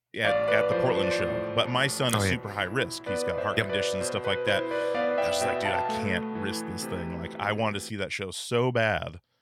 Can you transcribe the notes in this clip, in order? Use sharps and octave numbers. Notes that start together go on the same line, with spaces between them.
A1 D5 F5
B4 D5
F3 C5
C5
D5
C5
A2
A1
B2
E4
B3 B4 D5
C5 E5
B2
B4 D5
B2 C5
B4
E4 C5
B4 D5
B3 D5 F5
E5 G5
B2 E5 G5
F5 A5
A3
E3
C3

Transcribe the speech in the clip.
at at the Portland show, but my son is Oh, yeah. super high risk. He's got heart Yep. conditions, stuff like that. I was just like, dude, I can't risk this thing. Like, I wanted to see that show so bad